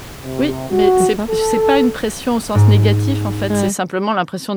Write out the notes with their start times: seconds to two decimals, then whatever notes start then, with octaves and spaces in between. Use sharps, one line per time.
0.22 C3
0.69 F#4
1.27 A4
2.55 G#2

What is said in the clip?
Oui, mais c'est n'est pas une pression au sens négatif en fait, c'est simplement l'impression